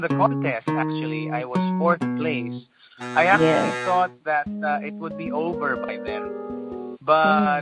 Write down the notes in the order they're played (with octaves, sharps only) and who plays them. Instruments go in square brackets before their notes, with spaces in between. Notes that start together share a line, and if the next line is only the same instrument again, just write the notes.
[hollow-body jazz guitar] C#3
D#3
F#3
B2
[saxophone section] B2
[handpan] G#3
C#5
B3
A#4
D5
G#4
G4
B3
F#4